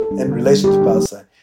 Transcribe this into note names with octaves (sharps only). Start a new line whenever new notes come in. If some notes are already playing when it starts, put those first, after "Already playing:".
Already playing: A4
G3 D4
D3
G3 D4
D3 G4
F#3 A#3 D#4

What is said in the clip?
in relation to Palestine,